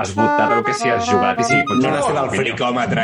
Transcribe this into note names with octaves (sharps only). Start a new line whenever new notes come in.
D4
G#4
G#4
A#3
B3
A#3
F5
D#6
D#3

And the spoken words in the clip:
Has votat el que sí has jugat i sí, pots No n'ha fet el fricòmetre,